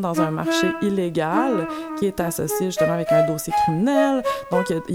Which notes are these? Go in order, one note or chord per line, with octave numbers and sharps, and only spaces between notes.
D#4
E4
D#4
E4
D#4
E4
D#4
E4
D#4
E4
G#4
D#5
E5
G#5
D#5
C#5
B4